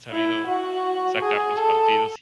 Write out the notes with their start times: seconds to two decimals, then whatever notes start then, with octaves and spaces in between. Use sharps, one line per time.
0.10 E4
0.47 F#4
1.21 G#4
1.57 A4